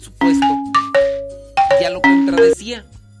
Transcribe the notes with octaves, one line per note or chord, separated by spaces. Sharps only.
C#4
G#5
D6
C#5
G5
C#5
C#4
A#4